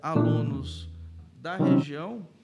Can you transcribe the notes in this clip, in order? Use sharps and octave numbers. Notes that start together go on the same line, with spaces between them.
A#2 E3 A3 A#3 D4
E2
C3 D#3 F#3 G3 C4 C#4